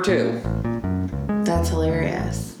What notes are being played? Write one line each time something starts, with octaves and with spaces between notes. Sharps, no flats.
A#2
A1
A#2
F#2
C#2
G#3
E2
D2
A1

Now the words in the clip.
two? That's hilarious.